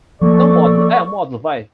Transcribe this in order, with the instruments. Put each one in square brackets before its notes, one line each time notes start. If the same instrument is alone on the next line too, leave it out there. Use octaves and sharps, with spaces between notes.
[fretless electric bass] F3 A#3 [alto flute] A4 [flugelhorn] D5 [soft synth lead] C#6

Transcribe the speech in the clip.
Não módulo, é um módulo, vai.